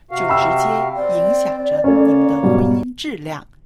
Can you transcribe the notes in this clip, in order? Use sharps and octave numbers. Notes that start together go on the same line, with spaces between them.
C3 F#4 F5
G5 B5 E6
C4 D5
A3 A#3 C#4 C#5
G#2 B2 G3